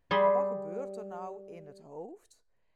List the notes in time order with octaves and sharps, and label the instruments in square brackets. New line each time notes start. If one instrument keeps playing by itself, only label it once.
[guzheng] G3 G#4 B5 C6